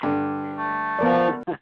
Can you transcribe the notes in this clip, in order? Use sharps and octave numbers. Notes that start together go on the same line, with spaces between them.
G2 D3
A3
F3 B3 A#4 D5